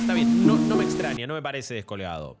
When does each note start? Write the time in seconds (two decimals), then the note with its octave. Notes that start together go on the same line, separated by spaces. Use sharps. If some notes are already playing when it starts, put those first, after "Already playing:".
Already playing: A#3
0.16 A#3
0.45 D#3
0.74 F#4